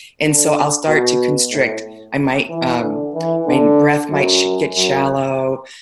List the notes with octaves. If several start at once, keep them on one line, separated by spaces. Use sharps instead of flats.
D3
B2
A2
E3
D3
E3
D3
F#2
F#2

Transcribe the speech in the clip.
And so I'll start to constrict. I might um, my breath might sh- get shallow